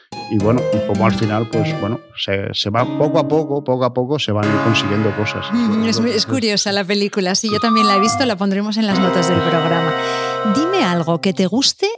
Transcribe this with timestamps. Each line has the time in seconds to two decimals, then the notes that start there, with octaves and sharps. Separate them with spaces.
0.12 G#5
0.40 D#2
0.58 C5
0.72 A3
0.95 G3
1.10 D4
1.23 G#4
1.53 D#3
1.70 D5
2.78 C#3 G#3 D4 D#4
4.43 A2 C#3 G#3
7.49 D#6
7.64 D6
7.79 B3
7.98 F5
8.91 C3 A#3 B4 C5 D#5 E5 F#5